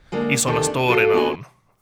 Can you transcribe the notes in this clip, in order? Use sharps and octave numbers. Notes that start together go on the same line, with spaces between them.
D3 G#3 A#3
D2 C3 D#3 A4
D4
F#4 A4 F5
B3 D4 F#4 G#5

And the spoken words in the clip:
isona storina on